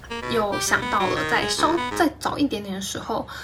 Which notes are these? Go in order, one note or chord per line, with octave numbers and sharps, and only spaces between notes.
A#3
B2
G4
G3
B3
F#3
D#3
G#3
D2
B3
G#2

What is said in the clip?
又想到了，在稍再早一点点的时候，